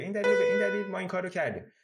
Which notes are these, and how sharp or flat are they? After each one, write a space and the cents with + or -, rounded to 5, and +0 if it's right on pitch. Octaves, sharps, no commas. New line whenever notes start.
B4 -5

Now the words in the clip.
این دلیل و به این دلیل ما این کارو کردیم.